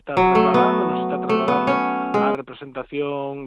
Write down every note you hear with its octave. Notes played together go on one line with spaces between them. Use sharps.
F#3
A3
B3
A3
B3
C#4
G#3